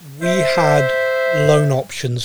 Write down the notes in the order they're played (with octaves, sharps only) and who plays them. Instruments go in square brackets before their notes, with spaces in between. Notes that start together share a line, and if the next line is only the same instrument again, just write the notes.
[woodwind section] C5 E5